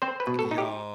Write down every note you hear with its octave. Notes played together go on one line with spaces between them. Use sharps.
C4 C5
B4
B2
A4
D#4
G4